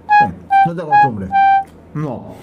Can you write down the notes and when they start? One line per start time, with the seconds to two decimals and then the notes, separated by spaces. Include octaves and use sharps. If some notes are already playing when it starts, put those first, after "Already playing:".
0.10 G#5
0.51 G5
0.92 G#5
1.33 G5